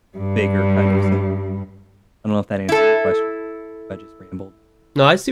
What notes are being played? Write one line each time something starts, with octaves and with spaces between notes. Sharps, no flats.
G2 G3
E4 A4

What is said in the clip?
bigger kind of sound i don't know if that answered your question i just rambled No, I see